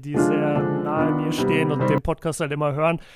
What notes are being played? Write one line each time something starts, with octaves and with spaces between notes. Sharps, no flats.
D3 F3 G#3 D4 F4
D3 F3 G#3 D4
D#3 B3 D4 F4
C3 G3 B3
C3 D#3 G3 C4